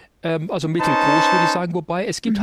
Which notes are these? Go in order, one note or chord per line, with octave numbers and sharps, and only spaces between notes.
C#4 D#4 B4 C5 A5